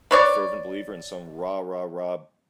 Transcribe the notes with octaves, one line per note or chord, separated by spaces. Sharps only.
B4 C#5 D5